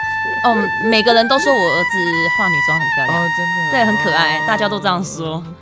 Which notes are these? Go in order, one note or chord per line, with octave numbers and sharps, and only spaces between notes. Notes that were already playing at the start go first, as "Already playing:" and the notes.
Already playing: A5
G5
G#5
A5
A#5
B5
A#5
A#5
B5
A#5
A5
A#5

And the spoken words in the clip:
哦，每个人都说我儿子化女装很漂亮，哦，真的，对，很可爱，大家都这样说。